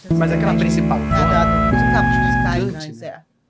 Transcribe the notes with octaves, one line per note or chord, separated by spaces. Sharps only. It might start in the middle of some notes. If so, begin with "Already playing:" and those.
D2 E3
A1 E5
B2 G#5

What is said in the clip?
Tem, Mas aquela principal É, zona. da, do musical, para os musicais Gigante, grandes, né?